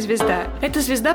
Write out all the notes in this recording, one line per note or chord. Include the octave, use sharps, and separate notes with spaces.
A3 C#4